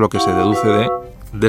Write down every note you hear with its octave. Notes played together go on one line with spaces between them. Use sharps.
E4 G4 F5 F#5 C#6
F#4 B4 F5 C#6 E6